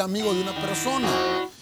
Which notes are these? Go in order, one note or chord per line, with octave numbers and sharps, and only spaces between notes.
E4 F#5
D#3
F2 A#3 F#4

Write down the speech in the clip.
amigo de una persona?